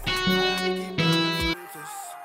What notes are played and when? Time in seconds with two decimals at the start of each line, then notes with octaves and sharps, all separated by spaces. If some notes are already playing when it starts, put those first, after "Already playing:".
0.08 F#4
0.27 F#3
0.99 E3 E4